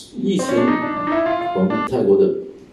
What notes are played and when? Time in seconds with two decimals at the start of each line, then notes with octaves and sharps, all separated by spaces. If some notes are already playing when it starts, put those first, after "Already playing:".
0.39 C4
0.49 C#4
0.57 D4
0.68 D#4
0.82 D4
0.96 D4
1.07 D#4
1.12 E4
1.26 F4
1.41 F4
1.70 D4